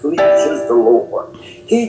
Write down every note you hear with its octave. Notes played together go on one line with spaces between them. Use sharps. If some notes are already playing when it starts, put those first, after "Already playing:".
E4 G4 D5